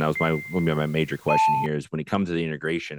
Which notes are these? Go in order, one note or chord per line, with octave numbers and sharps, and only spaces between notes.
C7
A5 D#7